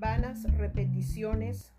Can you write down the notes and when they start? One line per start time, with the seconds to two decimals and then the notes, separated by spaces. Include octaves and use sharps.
0.05 F1
0.19 A3
0.48 D2
0.75 C3 F#3
1.09 E3
1.33 G2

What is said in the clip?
vanas repeticiones